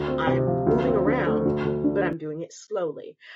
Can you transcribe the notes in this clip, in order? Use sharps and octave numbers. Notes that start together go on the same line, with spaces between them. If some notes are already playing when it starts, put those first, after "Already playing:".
Already playing: D2
C4
C3
F3
D2
C4
D3
A3
D2
D2
D3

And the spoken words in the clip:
I'm moving around, but I'm doing it slowly.